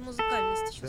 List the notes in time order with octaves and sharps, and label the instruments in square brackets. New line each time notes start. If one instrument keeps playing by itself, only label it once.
[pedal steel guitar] A4